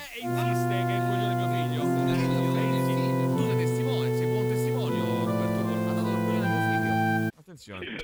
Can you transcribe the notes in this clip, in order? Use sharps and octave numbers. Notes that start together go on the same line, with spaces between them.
B2 F4
C3 F3 F4
B4
B4
B2 A4
A2 F3 B4
D5
C5
B4
A2 E3 G5
G5